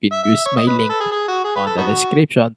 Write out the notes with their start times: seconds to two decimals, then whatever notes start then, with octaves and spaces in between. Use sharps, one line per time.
0.12 E5
0.23 E5
0.35 E5
0.46 C#5
0.56 D#5
0.67 B4
0.78 B4
0.89 A4
1.00 G#4
1.12 G#4
1.28 F#4
1.44 G#4
1.55 B4
1.66 A4
1.77 B3 D#4 F#4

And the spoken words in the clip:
can use my link on the description